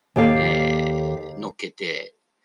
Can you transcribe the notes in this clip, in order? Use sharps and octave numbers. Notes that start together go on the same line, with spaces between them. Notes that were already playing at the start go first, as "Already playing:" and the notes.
D#2 G4 A4 F5